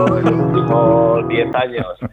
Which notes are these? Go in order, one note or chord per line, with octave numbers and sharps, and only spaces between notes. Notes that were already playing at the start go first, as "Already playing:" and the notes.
Already playing: B2 E6
E2
E3
C#3
C#3 D#6
C#3
E2